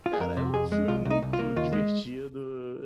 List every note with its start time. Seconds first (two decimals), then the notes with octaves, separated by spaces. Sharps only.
0.06 F4
0.13 G#4
0.20 F2 A#4
0.37 C3
0.54 F2 G#4
0.72 G#3
0.88 C2 F4
1.05 C2
1.10 D#4
1.22 C2
1.33 F4
1.39 A#3
1.56 D#2 F4
1.73 G#3